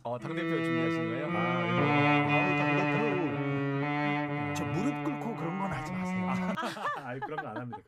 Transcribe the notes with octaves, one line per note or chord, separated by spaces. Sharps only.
E3
F3
D3
D3
C#3
D3
D3
D#3
F#3